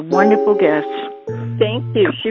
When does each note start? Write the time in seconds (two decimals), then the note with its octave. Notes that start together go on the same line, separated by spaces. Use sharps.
0.11 C#4 E4 G4 G#4 C#5 G5
1.27 A#2 A4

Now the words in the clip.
wonderful guest. Thank you. She